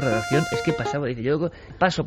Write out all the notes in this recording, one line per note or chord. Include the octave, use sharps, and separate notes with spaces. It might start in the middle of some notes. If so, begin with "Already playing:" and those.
Already playing: F5
F4
F4
A#4
A#4
G#4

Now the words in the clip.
redacción, es que pasaba, dice, yo paso,